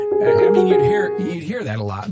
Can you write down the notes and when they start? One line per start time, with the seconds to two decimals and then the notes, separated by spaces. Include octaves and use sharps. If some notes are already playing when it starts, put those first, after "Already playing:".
Already playing: G#4
0.12 G#4
0.26 A#4
0.41 G#4
0.56 F#4
0.70 G#4